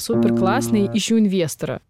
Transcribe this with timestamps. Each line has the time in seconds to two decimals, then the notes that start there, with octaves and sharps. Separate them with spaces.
0.13 A#2